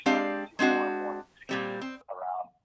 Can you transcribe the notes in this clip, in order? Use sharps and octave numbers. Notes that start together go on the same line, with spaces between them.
G#3 C4 D4 G4 D5 F5
G#3 C4 D4 F#4
A#2 G3 C4
C4